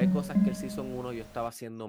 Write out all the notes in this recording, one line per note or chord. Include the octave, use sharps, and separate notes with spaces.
F#3
G#3